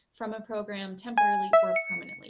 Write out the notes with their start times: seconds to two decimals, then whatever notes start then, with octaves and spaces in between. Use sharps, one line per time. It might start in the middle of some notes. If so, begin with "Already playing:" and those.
1.18 G#5
1.53 E5
1.76 C#7